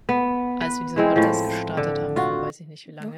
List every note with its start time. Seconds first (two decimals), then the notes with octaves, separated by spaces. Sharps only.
0.09 B3
0.61 B4
0.96 E3 G#3 C4
1.16 A2 F3
1.77 D3
2.16 F4 F#4